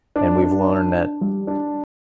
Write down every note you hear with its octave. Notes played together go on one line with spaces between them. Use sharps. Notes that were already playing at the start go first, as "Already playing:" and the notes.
D4
D4
D4
D4
G3
D4